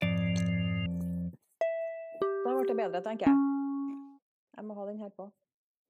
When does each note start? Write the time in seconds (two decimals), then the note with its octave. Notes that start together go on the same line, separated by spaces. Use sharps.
0.02 F2 G#2 F3 D5
1.61 E5
2.22 G4
3.27 C#4